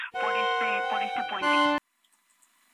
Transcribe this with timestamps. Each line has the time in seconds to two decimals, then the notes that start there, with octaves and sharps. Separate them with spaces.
0.15 A#4 C5 F#5
0.82 G5
1.42 D4 C6 F#6